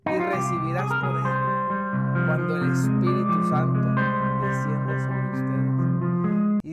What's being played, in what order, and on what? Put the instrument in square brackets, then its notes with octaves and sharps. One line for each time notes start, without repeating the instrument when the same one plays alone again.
[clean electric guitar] D#4
F4
C2 G4
C2
C2 G#4
A#4
C2 G#4
G3 C5
G3
G3
C2
F3
F3
C3
G#3
G#3 D5
F3
C3
G#3
G3 C5
C2
G3
C2
G3
G3
C3
C2
F3
F3
G#3